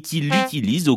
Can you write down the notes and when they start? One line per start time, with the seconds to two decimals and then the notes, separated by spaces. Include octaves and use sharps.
0.31 C4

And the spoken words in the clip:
qui l'utilise au